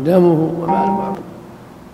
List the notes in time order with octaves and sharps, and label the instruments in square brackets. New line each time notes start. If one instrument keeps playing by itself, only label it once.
[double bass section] G3 [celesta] G5 A#5